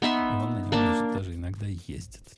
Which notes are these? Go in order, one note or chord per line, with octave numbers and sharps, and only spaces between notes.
B3 D#4 E5 C6
A#3 D4 A5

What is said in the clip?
И он на нем, значит, даже иногда ездит.